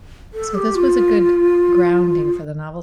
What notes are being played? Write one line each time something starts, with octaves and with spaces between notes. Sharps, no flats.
A4
G4
F4